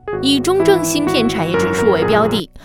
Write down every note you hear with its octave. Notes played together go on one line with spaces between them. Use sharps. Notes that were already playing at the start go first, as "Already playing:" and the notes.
G#4
G#1 F#4
E3 E4
G#1 F#4
F#2 A#4
A#4
A#1 G#4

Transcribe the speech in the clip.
以中证芯片产业指数为标的，